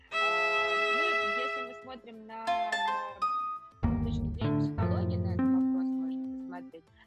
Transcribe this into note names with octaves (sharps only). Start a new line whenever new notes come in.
G#4 E5
F4
A5
C5
D#6
G1 D#2 A#3
A2 D3
F#2 A2 F3
C4